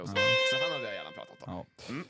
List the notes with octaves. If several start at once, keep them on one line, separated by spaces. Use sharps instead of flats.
C5